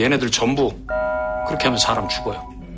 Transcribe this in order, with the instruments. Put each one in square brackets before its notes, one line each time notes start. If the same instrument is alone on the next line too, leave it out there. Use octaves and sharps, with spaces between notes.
[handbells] D#5 F6 [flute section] F#5 G#5 B5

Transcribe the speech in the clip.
얘네들 전부. 그렇게 하면 사람 죽어요.